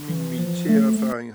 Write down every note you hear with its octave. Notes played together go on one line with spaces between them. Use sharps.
E3
F3
A3